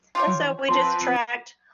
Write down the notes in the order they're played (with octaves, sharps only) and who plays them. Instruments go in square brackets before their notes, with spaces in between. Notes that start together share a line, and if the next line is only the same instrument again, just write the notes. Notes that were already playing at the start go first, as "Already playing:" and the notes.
[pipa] F4 G4 C#5
[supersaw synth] F3 C4 B4 [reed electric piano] A5 C6